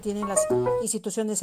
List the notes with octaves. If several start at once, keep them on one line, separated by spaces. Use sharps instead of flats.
C#6
D#5
B2
B4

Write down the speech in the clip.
tienen las instituciones